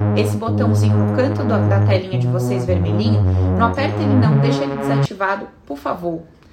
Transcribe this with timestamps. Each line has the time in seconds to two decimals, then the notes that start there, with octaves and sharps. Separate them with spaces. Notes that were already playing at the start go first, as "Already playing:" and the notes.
Already playing: G#2
0.48 G#2
2.13 B2
2.68 F#2
2.86 G#2
3.04 G#2
3.22 F#2
3.77 G#2
4.25 D#3
4.32 C#3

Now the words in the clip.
Esse botãozinho no canto do, da telinha de vocês vermelhinho, não aperta ele não, deixa ele desativado, por favor,